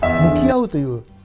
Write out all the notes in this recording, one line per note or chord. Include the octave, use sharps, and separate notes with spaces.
E2 E5
D3